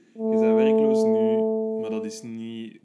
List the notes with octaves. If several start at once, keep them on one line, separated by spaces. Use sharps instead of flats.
A3